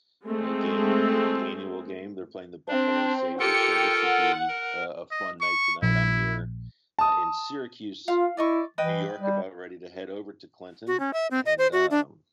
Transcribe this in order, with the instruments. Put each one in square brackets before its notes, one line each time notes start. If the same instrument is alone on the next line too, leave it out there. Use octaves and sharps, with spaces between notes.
[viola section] G#3 A3 C4
[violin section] C4 [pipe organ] D4
[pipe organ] F4 A4 A#4 [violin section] G4 G5 C#7
[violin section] F#5
[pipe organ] A#4
[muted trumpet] D#5
C#6
[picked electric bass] A#1 [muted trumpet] E4
[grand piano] A5 D#6
[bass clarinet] F4 [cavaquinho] F5
[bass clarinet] E4 [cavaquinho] D5 D#5 C#6
[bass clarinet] E3 [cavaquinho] B4 D#5 G5
[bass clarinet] G3
[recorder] F#4
C#4
E5
C4
D#5
C5
F#4
D4